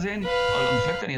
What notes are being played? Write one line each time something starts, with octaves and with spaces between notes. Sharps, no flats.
B4 F5